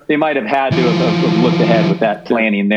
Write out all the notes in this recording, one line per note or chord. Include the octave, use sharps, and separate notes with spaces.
E3 F3